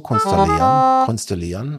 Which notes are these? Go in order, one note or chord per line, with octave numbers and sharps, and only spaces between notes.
A4
G3
G3
G#4
C4